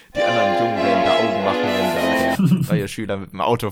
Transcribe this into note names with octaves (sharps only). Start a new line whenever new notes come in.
C4 F4 G#4 D5
A#3 C#4 F4 G#4 E5
E5
B3 D4 F4 G#4
E5
A3 C4 E4 D#5